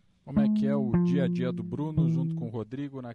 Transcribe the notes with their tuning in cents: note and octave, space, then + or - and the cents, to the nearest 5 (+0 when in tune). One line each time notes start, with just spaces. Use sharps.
G#3 +40
F3 +5
E3 -20